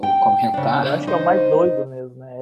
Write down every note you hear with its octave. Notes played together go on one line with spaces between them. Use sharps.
G5
C#3 D4
D#4 C5